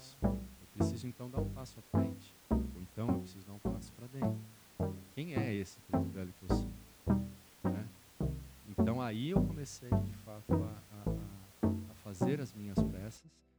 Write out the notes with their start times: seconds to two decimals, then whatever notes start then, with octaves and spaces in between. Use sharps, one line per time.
0.22 B1 A2 E3 G3
0.80 F#2 E3 A3 E4
1.37 G1 G2 D#3
1.94 G2 E3 A3 C4 E4
2.51 C2 B2 A3 D#4
3.08 F#2 F#3 C4
3.65 A1 A2 F#3 C4
4.22 A2 F#3 A3
4.80 F#2 D#3 G3
5.36 A2 F#3 B3 E4
5.93 F#2 E3 A3 C4
6.49 A1 A2 G3 B3 D#4
7.07 E2 B2 G3 D#4
7.64 G2 F#3 C4 D#4
8.21 C2 C3 D#3
8.78 F#2 F#3 A3
9.36 G1 G2 D#3 F#3 B3
9.92 G1 G2 F#3 A3
10.49 G1 F#2 E3 B3 D#4
11.06 A1 A2 E3
11.63 F#2 E3 A3 D#4
12.21 B2 F#3 C4 D#4
12.77 A1 G2 D#3 A3